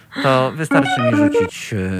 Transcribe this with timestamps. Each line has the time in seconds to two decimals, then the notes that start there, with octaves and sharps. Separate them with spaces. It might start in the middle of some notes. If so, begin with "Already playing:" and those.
0.71 C#4
0.85 F#5
0.99 D#5
1.13 D4
1.34 A#4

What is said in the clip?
to wystarczy mi rzucić e,